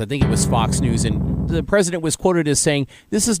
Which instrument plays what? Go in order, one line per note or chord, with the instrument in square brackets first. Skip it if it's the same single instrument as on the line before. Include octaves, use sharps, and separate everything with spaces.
[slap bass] B1 E2 D3 G3